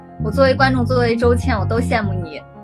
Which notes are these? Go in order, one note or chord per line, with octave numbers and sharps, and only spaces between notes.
D#2
F2
G2
B1
G1
A1
A#3
F2
E2
G1
F2
G#1